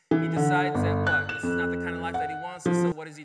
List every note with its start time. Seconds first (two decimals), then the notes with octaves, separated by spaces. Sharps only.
0.11 E3
0.36 D3
0.75 G1
1.07 F#6
1.29 E7
1.43 F2
2.14 F#5
2.66 F3